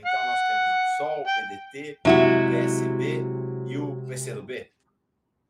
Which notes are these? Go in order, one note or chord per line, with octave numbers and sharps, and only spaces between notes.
F#5
G5
C3 F#3 G#3 E4 F#4